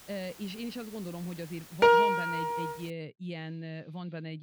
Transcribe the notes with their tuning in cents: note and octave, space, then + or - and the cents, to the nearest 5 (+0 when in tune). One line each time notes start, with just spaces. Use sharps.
A#4 +20